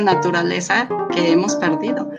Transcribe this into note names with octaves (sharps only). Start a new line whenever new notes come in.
D3 A#4
G3 A#3
F3
C4
F3 G#4
G4
C4 F4
D#4
D#3 D4
A#3 D4
D3 D#4
F3 G#3 C4 D4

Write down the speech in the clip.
naturaleza que hemos perdido.